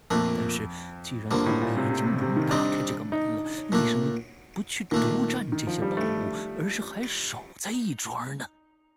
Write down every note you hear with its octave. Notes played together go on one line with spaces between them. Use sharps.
F2 A#2 A3 D4
G2 D3 F3 A#3
A2
A#2
C3
C3
C3
C3
D#3
C3 G3 C4 D4 D#4
D#4
A#2 A3 D4
A#2 D#3 A3 D4
D#3
F3
G3
A3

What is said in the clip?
但是，既然他已经能打开这个门了，为什么不去独占这些宝物，而是还守在一庄呢？